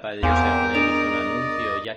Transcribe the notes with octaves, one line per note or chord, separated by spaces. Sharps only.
E2 C4 G4 A#4 C5 F5 G#5
D4 D5 D#5 D7 F7